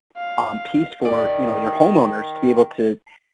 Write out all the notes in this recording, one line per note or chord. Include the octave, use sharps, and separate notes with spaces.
F5
D#3 D5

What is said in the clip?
um, piece for you know your homeowners to be able to